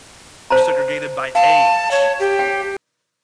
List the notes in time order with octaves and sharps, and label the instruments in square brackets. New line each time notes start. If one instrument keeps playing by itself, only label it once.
[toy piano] C5 A5 A#5
[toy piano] F5 [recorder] A5
[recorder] C#5
G4
[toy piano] G5